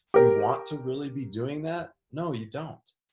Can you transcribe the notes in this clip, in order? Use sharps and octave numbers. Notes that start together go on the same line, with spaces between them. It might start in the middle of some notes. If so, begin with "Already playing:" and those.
G4 A#4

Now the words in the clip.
You want to really be doing that? No, you don't.